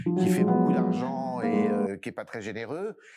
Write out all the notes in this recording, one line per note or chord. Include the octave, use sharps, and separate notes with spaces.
F3
F#3
F#3
G#3
B3
A#3
G#3